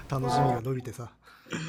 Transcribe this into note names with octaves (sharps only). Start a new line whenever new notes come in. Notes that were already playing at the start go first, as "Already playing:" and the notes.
D3 F3 B3